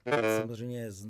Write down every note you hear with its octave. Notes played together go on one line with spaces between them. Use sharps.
B2
D3
A#2
A2